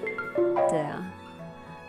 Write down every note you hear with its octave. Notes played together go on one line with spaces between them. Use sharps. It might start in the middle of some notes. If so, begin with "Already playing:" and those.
A4 C7
F6
F4 D5
C#5 D#5 F5 G5 B5